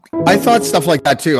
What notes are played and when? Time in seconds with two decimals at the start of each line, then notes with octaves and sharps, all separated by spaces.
0.13 E4
0.20 E3
0.26 C#4
0.33 G#4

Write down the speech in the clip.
I thought stuff like that too.